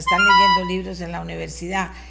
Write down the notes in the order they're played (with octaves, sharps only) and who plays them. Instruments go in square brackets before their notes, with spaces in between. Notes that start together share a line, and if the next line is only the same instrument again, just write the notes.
[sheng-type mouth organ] C6
F6
B5